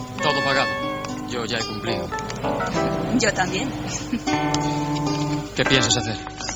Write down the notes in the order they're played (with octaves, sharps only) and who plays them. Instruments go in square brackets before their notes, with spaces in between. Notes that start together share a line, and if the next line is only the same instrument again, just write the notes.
[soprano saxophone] C#5 [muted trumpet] A5
[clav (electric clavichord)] F3 G3
A4 A5
A3 B3 C#4 D4
A#4 E5 F#5
A1 E3 G3 E4 G4 E5
[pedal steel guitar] D3 E3
A#3 C4 D4 E4 G4